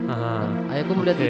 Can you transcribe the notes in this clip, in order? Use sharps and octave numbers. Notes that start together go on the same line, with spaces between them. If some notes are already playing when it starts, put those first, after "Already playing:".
Already playing: F3 A#3 E4
F3 A#3 E4 G4 A#4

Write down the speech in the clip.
Nah, ayahku melihat oke.